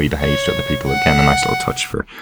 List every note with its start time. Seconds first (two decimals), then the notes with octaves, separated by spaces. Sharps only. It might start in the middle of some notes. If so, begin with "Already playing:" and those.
0.19 C#5
0.87 F#5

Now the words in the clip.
he behaves to other people. Again, a nice little touch for